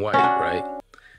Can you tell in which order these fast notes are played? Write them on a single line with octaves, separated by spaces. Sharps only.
C#4 F#4 D4